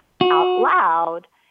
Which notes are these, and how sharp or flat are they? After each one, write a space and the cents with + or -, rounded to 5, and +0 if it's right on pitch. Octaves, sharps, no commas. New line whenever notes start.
F#4 -25